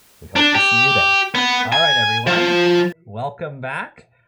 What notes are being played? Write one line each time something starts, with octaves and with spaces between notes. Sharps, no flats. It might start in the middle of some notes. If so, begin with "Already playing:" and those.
D4
G4
B3
G#5
F3